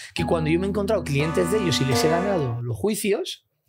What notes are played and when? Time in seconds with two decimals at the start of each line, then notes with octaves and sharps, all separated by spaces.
0.18 E2 G#5
1.19 C#3 B3 D4
1.91 D3 A#3 C#4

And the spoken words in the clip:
Que cuando yo me he encontrado clientes de ellos y les he ganado los juicios,